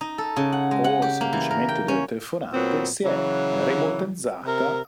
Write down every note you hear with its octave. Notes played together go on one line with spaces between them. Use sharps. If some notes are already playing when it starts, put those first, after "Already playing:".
D#4
A4
C#3
F#5
G#3
F#5
G4
A#3
E3
A#4
G5
C#4
A#2 F#3 B3 C4
C#3 E3 F#3
C3 A#4